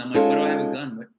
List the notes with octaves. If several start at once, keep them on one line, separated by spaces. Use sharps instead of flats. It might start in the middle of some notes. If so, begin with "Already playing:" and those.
G#3 C#4 D#4 F4 A4